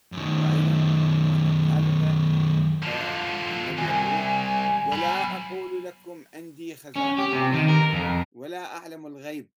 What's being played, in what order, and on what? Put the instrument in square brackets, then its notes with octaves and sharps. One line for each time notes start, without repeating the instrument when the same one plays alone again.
[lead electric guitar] F#2 D#3
[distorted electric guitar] D3 F3
[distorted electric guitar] C2 [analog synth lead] G#5
[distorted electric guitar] F#3 B5
[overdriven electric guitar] C#4
G4
C3
D#3
A#4
F2